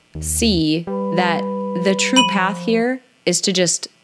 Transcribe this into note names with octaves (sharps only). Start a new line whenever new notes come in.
D#2
G3 B4
F3 B5 D#7 F#7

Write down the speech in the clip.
see that the true path here is to just